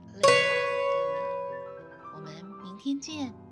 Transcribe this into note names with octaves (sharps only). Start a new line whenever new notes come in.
B4 C#5